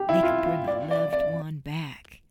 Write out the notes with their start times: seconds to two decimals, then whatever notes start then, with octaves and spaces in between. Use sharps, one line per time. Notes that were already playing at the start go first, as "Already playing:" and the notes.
Already playing: G4
0.09 E4
0.23 F4
0.45 F4
0.67 D5
0.91 D5
1.13 D5